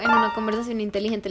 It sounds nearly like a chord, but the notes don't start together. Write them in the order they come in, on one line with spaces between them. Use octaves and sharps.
F6 A5 D6 A#5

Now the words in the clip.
en una conversación inteligente